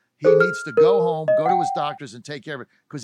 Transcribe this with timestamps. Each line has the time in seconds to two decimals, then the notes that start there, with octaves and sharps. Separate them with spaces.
0.25 G#4 A4 C5
0.40 F6
0.77 A#4
1.28 D#5
1.46 F#5 G5